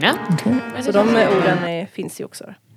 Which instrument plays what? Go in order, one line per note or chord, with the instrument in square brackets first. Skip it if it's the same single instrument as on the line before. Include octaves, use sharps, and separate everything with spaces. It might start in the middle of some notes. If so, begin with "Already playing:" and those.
[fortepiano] D2 D3 G#3 A#3
A#3
F2 D#3 F#3 B3
D3 D4
D#3 D#4
F3 F4